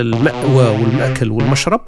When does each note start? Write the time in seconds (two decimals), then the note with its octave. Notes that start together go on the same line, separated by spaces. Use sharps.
0.12 A#2
0.23 B2
0.33 B2
0.44 C3
1.39 C#3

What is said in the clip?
المأوى والمأكل والمشرب